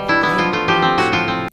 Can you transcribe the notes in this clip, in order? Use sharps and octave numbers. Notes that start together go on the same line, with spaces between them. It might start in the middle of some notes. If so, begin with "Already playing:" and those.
Already playing: B2 G3
D4 E4
B3 E4
F3 F4
A3 F4
F3 G4
C4
A2 F#4
F3 F4
C4